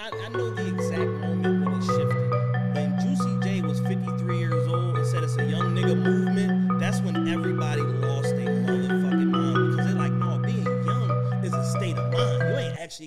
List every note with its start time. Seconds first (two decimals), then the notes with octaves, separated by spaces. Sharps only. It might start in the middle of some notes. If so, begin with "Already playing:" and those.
0.12 A2 A4
0.34 A2 F#4
0.57 F#3 A4
0.78 A2 B4
0.96 F#4
1.00 A2 A4
1.22 F#3
1.45 F#3 F#4
1.66 A2
1.89 B2 B4
2.10 B2 B4
2.32 B2 D5
2.54 F#3
2.76 F#3 D5
2.98 F#3
3.20 B2
3.42 F#3
3.64 B2
3.86 F#3
4.07 B2
4.29 B2
4.52 B2 B4
4.74 B2
4.95 B2 A4
5.17 B2
5.39 F#3 A4
5.61 B2 A4
5.83 F#3 F#4
6.05 F#3 F#4
6.27 F#3
6.49 F#3
6.70 B2
6.93 F#3
7.15 F#3 E4
7.37 B2
7.44 F#4
7.59 B2
7.74 A4
7.80 B2
8.03 B2 A4
8.24 F#3 B4
8.46 F#3 A4
8.68 F#3 F#4
8.90 F#3 F#4
9.12 F#3 E4
9.33 B2 E4
9.55 B2 F#4
9.78 F#3
9.99 B2
10.22 B2
10.44 F#3
10.66 B2 B4
10.88 B2
11.09 B2 D5
11.32 F#3
11.53 B2 E5
11.75 B2 D5
11.97 B2 D5
12.12 B4
12.18 B2 D5
12.41 E3 B4